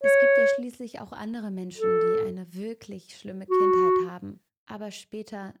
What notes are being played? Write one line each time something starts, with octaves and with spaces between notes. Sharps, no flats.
C#5
A4
F#4